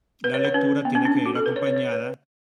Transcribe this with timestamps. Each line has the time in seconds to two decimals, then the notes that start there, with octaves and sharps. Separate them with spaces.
0.24 B4
0.34 C#5
0.45 B4
0.54 C#4
0.85 B3
0.95 C#4
1.05 D4
1.26 F#4
1.35 A4
1.46 B4
1.56 C#5
1.66 C#5
1.76 C#5
1.92 B4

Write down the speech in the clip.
la lectura tiene que ir acompañada